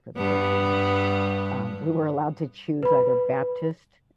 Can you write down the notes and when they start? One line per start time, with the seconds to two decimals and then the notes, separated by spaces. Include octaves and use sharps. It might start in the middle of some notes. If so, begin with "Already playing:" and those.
0.17 G2 B3
2.83 B4 B5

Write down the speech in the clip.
for the first time. Um, We Mm. were allowed to choose either Baptist